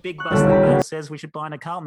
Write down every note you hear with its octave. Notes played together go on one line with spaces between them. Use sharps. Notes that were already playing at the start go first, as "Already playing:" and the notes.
C#6 F#6
D#1 B1 D3 G3 A4
F#4 G4 A#5 B5
C#3 A#3 B3 C#4